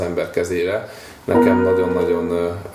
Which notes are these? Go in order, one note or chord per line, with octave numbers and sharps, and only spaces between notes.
B3 A#4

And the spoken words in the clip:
ember kezére. Nekem nagyon-nagyon